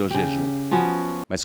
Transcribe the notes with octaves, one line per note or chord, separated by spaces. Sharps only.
C#3 G4
F3 B3 C#4 F#4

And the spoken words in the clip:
eu jejuo. Mas